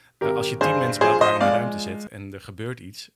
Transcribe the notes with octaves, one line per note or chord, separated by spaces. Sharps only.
G#1 G4 A#4
G2 G#4 C5
F3 G#4 C5
C5 D#5
G#3 D5 F5